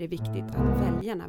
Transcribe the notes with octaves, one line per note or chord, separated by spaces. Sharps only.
A2
C2 G#2 G#3 B3